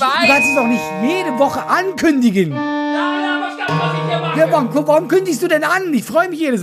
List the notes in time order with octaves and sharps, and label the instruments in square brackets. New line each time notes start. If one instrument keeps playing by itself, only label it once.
[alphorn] D#3 [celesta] D#7
[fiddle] D4
[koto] D#3 E3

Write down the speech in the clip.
du kannst es doch nicht jede Woche ankündigen. Ja, ja, was ganz, was ich hier mache. Ja, warum, warum kündigst du denn an? Ich freue mich jedes